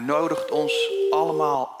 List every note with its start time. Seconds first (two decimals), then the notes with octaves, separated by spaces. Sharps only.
0.12 C5
0.50 A#4
0.89 G4
1.28 A#4